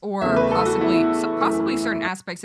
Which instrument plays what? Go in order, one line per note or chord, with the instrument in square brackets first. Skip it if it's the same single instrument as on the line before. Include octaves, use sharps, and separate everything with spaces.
[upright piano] E2 C#3 A3 E5
B4
A4
F#4
E4
F#2 E3 A3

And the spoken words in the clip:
or possibly possibly certain aspects